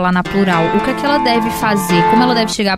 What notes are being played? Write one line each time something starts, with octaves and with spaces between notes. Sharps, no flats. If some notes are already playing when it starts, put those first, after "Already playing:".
F3 G3
F3 A3
A2
A2
F2
D3
F3 A3
F2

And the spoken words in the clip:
lá na Plural, o que é que ela deve fazer? Como ela deve chegar